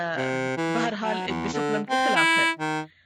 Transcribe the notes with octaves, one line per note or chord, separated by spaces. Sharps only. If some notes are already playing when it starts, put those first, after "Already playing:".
C3
E3
F#3
E2
D3
C4
E4
D#3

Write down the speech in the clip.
بہرحال ایک ڈسپلن کے خلاف ہے۔